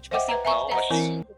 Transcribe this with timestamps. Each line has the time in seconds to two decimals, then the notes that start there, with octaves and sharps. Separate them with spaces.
0.11 C5 D#5 E5 F#5 G5 D6
0.29 B4 A#5
0.45 E5 G#5 A#5 C#6
0.71 C5 D#5 F#5 A#5
0.90 E3 C4 E4 A#4 G#5